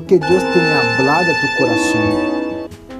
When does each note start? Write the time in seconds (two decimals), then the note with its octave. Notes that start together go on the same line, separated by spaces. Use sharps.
0.22 C4 A#4 C5 G#5 A5 F#6
1.57 B3 C#4 D#4 E4 B4